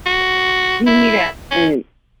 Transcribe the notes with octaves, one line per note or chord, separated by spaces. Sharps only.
F#4
E4
C#4